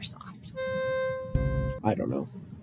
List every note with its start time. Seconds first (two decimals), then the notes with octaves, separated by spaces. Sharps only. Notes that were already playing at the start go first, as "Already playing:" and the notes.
0.56 C5
1.35 G#1 C#2 C3 C5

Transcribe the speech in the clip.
soft? i don't know